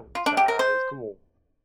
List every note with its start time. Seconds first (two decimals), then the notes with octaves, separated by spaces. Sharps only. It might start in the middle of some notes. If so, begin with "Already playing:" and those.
0.15 F4
0.26 D4
0.37 G4
0.48 A#4
0.59 C5